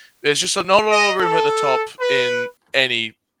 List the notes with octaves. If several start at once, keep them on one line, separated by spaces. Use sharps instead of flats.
D#5
A4
B4